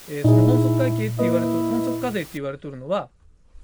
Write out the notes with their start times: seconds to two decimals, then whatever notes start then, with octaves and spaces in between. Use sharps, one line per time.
0.24 A#2 D#4 E4 G#4
1.19 A#3 E4 B4 D#5